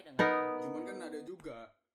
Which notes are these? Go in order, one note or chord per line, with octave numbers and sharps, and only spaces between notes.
B3 D#4 A#4